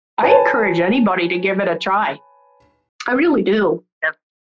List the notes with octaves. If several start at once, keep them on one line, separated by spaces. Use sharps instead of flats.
B4 C#5 G#5 A5